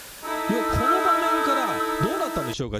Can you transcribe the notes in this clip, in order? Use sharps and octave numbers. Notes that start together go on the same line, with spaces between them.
D#4 E4 A4 E6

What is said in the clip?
要はこの場面からどうなったんでしょうか？